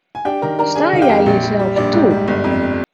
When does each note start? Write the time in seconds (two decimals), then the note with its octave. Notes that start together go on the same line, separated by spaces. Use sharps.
0.15 G#5
0.25 D4 G4 G5
0.42 D#3 A#4 A#5
0.59 D4 A#4 A#5
0.75 D4 G#4 G#5
0.93 D#3 F5
1.02 G4 G5
1.09 F2
1.26 A#1
1.43 G3
1.59 G3
1.76 A#1 D4 D5
1.93 G#2
2.10 G3
2.28 G1
2.44 F2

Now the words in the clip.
Sta jij jezelf toe